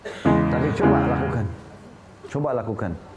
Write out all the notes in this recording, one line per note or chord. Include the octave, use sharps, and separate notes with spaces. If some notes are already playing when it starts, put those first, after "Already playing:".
E2 C#3 E3 G#3
E2 C#3 E3 G#3